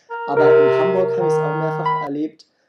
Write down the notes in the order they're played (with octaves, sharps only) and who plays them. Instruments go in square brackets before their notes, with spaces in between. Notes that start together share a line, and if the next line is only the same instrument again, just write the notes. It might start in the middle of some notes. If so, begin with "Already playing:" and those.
[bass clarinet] A#4
[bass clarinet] C3 [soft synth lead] A#4
[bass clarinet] D#3
[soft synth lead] B5